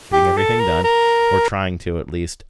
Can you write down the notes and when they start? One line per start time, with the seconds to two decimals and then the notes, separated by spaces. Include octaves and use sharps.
0.13 G4
0.37 A4
0.60 A#4
0.84 A#4